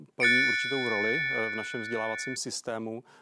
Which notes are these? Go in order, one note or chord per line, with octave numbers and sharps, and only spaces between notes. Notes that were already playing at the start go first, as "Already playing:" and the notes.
F#6 A6 C#7 D7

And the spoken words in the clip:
plní určitou roli v našem vzdělávacím systému.